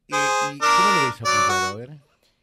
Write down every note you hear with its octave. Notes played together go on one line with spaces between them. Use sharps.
G#4 C5
D4 A#4
F#3 D5
F#4